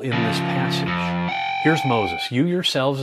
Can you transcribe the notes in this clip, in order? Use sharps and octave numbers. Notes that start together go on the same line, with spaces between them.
C#3 F3
F2
F#5 G5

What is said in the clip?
in this passage. Here's Moses. You yourselves